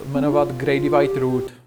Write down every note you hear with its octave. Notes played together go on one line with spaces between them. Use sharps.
C4
D4
F4
G4
G4